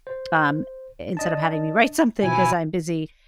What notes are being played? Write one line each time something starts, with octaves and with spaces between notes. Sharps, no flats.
C5
D4 D#5 A5
B2 F3 E4 G#5